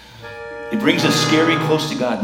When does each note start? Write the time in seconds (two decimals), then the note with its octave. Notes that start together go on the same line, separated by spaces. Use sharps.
0.22 A#4 D5 G#5
0.98 B2 D3 D#3 G#4